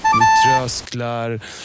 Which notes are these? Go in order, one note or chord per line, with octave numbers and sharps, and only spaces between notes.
A5
D6
A5